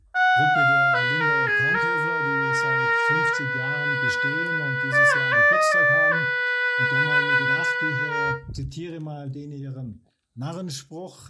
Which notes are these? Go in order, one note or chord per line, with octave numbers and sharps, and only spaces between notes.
F#5
F5
B4
A#4
G#4
A#4
B4
D5
B4
D5
D#5
D5
B4
A#4